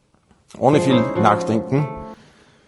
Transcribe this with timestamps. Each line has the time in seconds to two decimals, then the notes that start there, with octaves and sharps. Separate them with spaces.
0.73 F3 G#3
0.90 C#4 D#4 E4 C5
1.15 F3 F#4
1.78 A3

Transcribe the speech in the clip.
ohne viel Nachdenken.